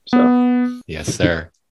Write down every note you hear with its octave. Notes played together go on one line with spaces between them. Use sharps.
B3